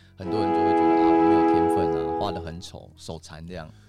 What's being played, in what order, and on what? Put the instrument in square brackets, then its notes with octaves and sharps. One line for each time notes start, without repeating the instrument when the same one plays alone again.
[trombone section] B3 G#4 [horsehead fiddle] E4